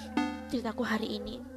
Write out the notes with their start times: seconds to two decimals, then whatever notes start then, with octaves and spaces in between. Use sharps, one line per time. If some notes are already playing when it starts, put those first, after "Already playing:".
0.17 B3 D4